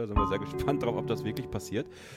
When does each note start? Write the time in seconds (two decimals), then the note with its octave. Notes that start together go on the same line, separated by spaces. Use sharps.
0.16 F1 D3 C#4 A5 C6 D#6
0.54 F#4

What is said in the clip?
Da sind wir sehr gespannt drauf, ob das wirklich passiert.